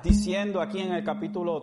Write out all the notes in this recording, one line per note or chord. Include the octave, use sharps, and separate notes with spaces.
G#3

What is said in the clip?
diciendo aquí en el capítulo